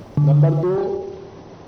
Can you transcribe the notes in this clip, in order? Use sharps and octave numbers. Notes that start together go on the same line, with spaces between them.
D3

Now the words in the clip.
نمبر دو،